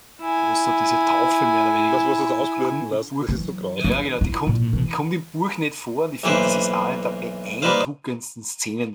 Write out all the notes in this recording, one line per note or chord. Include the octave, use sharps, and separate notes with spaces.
E4 G#5
E3 F#3
E3 D4
E4
A#2
E3
B1 E3 A#3 G4 B4 C5
G3 A#3 D#4 B4 C5 F5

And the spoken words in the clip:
Wo es da diese Taufe mehr oder weniger Was das die kommt ausbluten lassen? Buch- Das ist so graus. Ja, genau, die kommt, Mhm. die kommt im Buch nicht vor und ich finde, das ist eine der beeindruckendsten Szenen